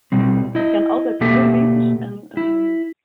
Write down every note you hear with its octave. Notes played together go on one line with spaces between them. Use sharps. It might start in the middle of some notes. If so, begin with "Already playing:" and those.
B2 G3 C4
E4 D#5
B2 A3 A#3 G4 A4 E5
E4